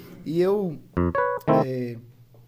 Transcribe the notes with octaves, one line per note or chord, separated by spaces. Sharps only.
F2
B4 C#5
D#3 A3 C4 E4